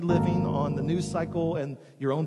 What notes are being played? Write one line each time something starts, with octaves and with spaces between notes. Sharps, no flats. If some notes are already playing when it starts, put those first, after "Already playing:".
G#1 F#2 A#3 A4 A#4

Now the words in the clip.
living on the news cycle and your own